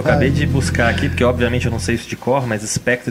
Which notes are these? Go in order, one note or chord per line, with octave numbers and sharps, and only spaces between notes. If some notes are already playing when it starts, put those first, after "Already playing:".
F1 E3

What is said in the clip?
acabei de buscar aqui, porque obviamente eu não sei isso de cor, mas Spectre